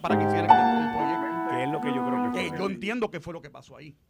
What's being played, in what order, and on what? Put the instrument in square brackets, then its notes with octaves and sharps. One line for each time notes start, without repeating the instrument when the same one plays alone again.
[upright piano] G#2 [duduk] G4
[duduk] A#3 [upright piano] F#5 A5
[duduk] E4
B3